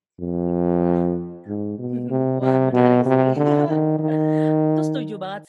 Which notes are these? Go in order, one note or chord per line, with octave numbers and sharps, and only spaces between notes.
F2
G#2
B2
C3
C3
B2
C3
D3
D#3
D#3